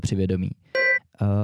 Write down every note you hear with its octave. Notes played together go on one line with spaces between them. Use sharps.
C5 G6 B6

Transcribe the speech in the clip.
při vědomí. Uh,